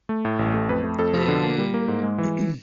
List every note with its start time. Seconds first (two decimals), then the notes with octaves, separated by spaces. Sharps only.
0.09 A3
0.25 A2
0.39 A1
0.54 A3
0.69 F2 B4
0.83 A3
0.98 F2 A4
1.14 F3
1.28 D3
1.44 A#3
1.58 G3
1.74 A#3
1.88 G#2
2.03 G#3
2.18 E3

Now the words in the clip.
Mm. Eh,